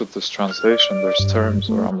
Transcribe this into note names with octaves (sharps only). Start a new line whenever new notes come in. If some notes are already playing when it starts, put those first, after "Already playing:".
F6
D5
D5
G2
A3